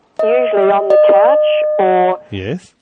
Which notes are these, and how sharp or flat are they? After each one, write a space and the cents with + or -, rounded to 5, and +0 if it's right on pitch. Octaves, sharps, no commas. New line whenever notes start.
D#5 +25
D#5 -40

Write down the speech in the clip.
usually on the couch or yes.